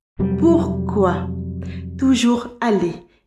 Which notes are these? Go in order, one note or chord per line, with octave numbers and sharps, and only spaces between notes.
F2 C3 F#3 G3